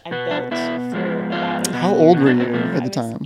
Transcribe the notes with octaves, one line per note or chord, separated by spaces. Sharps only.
B2 B3
D4
B2 B3 E4
G#2 F3 G#3 B3
G#2 F3 G#3 B3 F4
B2 B3
B2 B3
D4
C4
C3 F3 A3